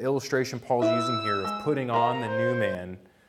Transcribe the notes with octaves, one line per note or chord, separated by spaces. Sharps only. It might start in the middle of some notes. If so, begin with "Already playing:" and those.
E4 B4 E5 E6
G#3
A#4 F5 A#5
C5